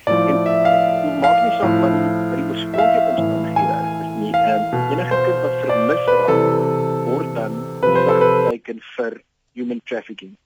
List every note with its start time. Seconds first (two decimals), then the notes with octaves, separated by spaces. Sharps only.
0.07 A2 F3 D5
0.46 E5
0.65 F5
1.24 F5
1.62 A2 F3
2.74 E5
2.79 F5
3.17 A2 E3
3.56 G#5
4.34 F5
4.73 B2
5.11 C5
5.69 D5
6.08 B4
6.28 C3 E3 A4
7.83 C3 F3 B4
7.95 C5
8.08 A4
8.21 B4